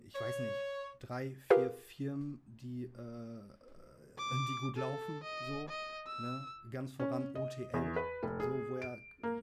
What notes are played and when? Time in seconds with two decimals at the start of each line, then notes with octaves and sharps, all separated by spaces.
0.15 C#5
1.50 F4 G4 G#4 A#4 B4 F5
4.18 D6
4.77 A4
5.24 D#5
5.69 D#5
6.07 E6
7.00 C#4
7.35 D#5
7.74 E2
7.96 B4
8.23 F1
8.40 G#4
8.82 D7
9.23 A#3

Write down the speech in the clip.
ich weiß nicht, drei, vier Firmen, die, äh, die gut laufen, so, ne? Ganz voran OTL, so, wo er,